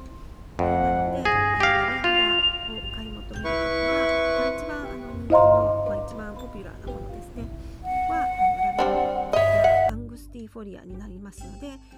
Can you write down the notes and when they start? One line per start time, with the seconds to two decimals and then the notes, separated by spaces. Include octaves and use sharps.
0.59 F2 F#5
1.25 G#4 A#6
1.60 G4 F5
2.04 F4 F7
3.44 E4 B4 C#6
5.30 E4 C5 D#5 F5 A#5 C6
7.84 F#5
8.79 G3 C4 D4
9.33 C#5 D#5 E5
9.64 F#5